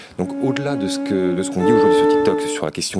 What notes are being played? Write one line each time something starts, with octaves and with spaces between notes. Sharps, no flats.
C#4
D4 A4